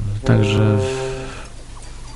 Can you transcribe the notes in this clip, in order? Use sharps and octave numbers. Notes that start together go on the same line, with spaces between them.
C3